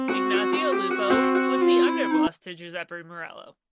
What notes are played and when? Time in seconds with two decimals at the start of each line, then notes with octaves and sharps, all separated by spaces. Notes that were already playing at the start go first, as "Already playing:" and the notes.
Already playing: C4
0.10 F#4
0.35 F#4
0.54 F#4
0.73 G4
0.91 F#4
1.10 C4 F#4
1.36 F#4
1.61 F4
1.86 E4
2.11 D#4